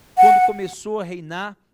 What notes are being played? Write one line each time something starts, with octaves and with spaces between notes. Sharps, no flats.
F#5